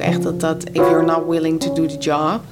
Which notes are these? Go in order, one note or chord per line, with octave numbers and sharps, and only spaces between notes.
C#3 F3
F4 F#4 B4 C#5
C#4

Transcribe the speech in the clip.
echt dat dat... If you're not willing to do the job...